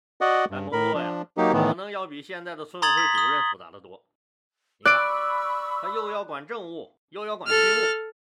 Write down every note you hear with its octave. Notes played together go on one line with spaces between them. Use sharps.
F#4 D5 D#5 F#5
G2
A2 A#4 B5
F3 D4
F#3 A#3 D#4 G4
A2 D#3 E3 B3
A#5 C6 D#6 G#6 A6 F#7
B6
D#6 G7
D5 B5 C#6 E6 F#6 D7
A4 F6